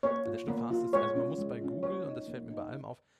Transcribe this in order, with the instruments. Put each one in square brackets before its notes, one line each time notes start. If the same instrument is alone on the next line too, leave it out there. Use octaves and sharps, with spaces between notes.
[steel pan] A#3 C#5
F4
A#3
F4
G#3 C#5
C#4 F4
G#3
C#4 F4
A#3 C#5
D#4
A#3
D#4